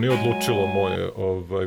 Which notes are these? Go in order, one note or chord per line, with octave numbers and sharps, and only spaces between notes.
F#3 G#3 G#5